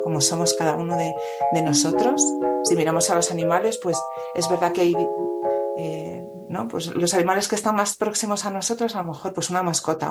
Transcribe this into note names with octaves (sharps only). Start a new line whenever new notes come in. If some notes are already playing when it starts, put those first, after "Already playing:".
Already playing: E4 G#4 C5 E5
E4
G#4 C5 E5
A#4
C#5 F5 G#5
A#4
C#5 F5 G#5
D4
F#4 B4 D#5 G#5
D4
F#4 B4 D#5 G#5
A4
C5 D#5
A4
C5 D#5
B4
E5 G5 A#5 D6
B4
E5 G5 A#5 D6
F4
G#4 C#5 E5 G#5
F4
G#4 C#5 E5 G#5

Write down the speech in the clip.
Como somos cada uno de, nosotros. Si miramos a los animales, pues es verdad que hay eh, ¿no? Pues los animales que están más próximos a nosotros, a lo mejor pues una mascota,